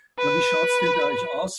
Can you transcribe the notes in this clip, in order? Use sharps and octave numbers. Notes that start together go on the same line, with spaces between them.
B4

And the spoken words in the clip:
Na, wie schaut es denn bei euch aus?